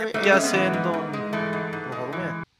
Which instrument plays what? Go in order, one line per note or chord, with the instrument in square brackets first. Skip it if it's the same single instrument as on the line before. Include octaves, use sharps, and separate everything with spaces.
[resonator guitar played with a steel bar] G#2 A3
G#3 C#4
B3
E3
G#2
G#2
G#3
E3 A3
G#2
G#2
G#3
E3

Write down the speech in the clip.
ε, Πιάσε τον... Προχωρούμε.